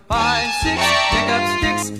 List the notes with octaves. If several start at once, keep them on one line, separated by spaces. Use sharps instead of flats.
G#5 A5
D5 E5 G5 A5 A#5 C#6
F4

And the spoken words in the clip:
Five, six, pick up sticks.